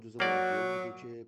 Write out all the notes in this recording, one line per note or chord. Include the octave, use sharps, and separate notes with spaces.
F#3 A#3 F#4 D5